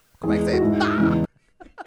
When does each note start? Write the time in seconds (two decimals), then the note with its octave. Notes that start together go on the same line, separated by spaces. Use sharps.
0.23 E2 E3 G#3 G#4
0.53 F#4
0.60 G#2 G#3 E4
0.97 E2 C#3 E3 G#3